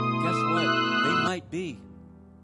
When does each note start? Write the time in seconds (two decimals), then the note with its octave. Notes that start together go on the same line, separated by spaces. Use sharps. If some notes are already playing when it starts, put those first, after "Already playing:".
Already playing: B2 A3 E4 C6 D#6
0.25 E6
0.56 F#6